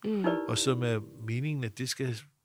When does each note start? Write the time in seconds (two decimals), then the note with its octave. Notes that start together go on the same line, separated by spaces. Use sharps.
0.24 D#4 E4 G4 A#4 B4 D5